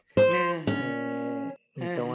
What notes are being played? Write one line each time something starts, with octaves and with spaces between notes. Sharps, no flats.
C5
C#4